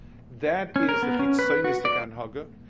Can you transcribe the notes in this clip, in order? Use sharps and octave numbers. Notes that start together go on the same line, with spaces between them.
C#4
A#4
B3
C#4
B4
F#4
D5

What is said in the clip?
That is the chitzonistic anhaga.